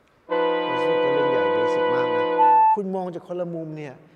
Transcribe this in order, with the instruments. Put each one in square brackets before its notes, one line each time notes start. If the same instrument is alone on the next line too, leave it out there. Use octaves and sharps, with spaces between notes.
[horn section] F3 D#4 B4
[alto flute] A5